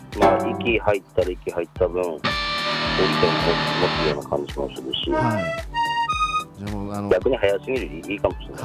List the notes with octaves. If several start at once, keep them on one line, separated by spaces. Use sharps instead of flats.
G2 F#3 E4 C#5 G5 A5
D#2 D5
D#4
E5
A#5
D#6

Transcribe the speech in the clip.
まあ、息入ったら息入った分、降りても持つような感じもするし、はい。じゃあもうあの逆に早すぎるよりいいかもしれない。